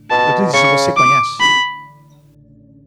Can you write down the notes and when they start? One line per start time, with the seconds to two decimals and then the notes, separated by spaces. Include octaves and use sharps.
0.10 B2 A5
0.53 C#3 C#6
0.97 D6
1.40 B5